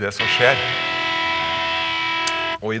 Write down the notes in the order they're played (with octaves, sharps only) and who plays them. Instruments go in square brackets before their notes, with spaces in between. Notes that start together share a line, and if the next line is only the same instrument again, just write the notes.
[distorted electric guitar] E4 F#4